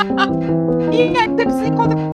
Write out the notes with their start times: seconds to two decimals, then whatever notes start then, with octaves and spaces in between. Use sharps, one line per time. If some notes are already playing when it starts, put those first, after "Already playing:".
Already playing: G3
0.10 C4
0.29 E3
0.49 E3
0.68 B3
0.87 D#4
1.07 F4
1.26 C#4
1.46 C4
1.65 D#3
1.85 D#3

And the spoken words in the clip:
e aí você precisa encontrar